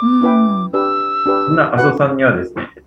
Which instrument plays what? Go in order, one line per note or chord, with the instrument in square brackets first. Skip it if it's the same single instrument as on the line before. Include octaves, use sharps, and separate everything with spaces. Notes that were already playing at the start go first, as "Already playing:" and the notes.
Already playing: [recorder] D6
[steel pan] C#4 E4 B4 E5 G5
[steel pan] D4 G4 B4 [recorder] E6
[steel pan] D4 G4 B4
[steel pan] F#4 B4 F#5 [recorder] F#6